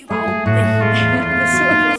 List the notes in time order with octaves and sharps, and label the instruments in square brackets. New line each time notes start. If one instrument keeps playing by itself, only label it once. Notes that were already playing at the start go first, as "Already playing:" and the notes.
[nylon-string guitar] A3 [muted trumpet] G#4
[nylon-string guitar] A3
[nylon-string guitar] A2 [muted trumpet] F#4
[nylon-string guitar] A2
[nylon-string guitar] G#3 [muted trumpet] F4
[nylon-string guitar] E2
[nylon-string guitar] E2 [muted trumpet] F4
[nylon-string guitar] E2
F#4
D#4